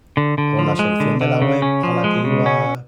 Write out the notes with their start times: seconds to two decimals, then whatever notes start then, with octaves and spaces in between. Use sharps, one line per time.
0.17 D3
0.38 D3
0.59 F3
0.79 G#3
1.00 D3
1.21 D3
1.42 C#3
1.62 C#4
1.83 F3
2.04 G#3
2.24 C#3
2.46 C#4